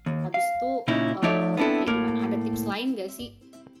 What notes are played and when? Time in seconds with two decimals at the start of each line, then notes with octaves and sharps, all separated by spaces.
0.06 D#2
0.34 F5
0.88 A#2 C#3 C#4 D#4 E4
1.22 F3 A3 D#4 C#5 D5 E5
1.57 B3 C4 D4 E4 A4
1.87 A2 A#3 A#4